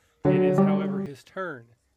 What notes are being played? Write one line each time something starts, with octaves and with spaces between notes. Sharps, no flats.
D3 F#3
G3